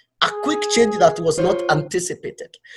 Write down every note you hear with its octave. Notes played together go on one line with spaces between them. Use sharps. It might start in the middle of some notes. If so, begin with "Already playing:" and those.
G#4
F4 C5 C#5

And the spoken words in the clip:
a quick change that was not anticipated.